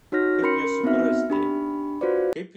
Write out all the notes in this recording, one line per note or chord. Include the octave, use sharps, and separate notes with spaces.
D#4 F#4 C#5 F6 A#6
C#4 A#4 B5 C6 C#7
B3 C4 D#4 F#4 E5 F6
D4 G4 B5
F4 F#4 B4 C5 D5